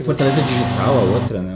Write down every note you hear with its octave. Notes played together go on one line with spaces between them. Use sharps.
G2 B2 E3 F#3 G4 F5